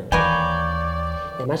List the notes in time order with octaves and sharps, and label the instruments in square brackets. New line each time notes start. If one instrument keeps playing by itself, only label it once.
[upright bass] D#2 E3 [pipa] A#3 B4 G#5 [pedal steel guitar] C#5 G5 [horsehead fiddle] D5